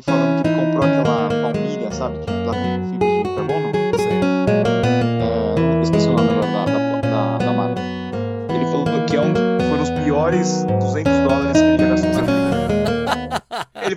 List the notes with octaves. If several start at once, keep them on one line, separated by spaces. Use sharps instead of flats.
E3 C#4
E3 D#4
D#3 C#4
A#3
D#3
A#3
F#3 G#3
D#2 A#3
F#2 A#3
B3
F#3
F#2 G#4
F#4
D#3
G#4
F#3 G#4
A#4
G#4
F#3
C#4
A#2 G#3
A#3
A#2 B3
A#3
E2
E3
F#2 G#3
A#3
E3
B3
A#2 C#4
A#2 C#4
F#3 B3
F#2 B3
G#2 A#3
E3 B3
D#3 A#3
A#3
F#3
A#3
E2 B3
D#3
F#3
G#2
E2 C#4
C#4
E2
D#4
F#3 D#4
D#4
A#2
C#4
D#2 A#3
G#3
D#2 A#3
B3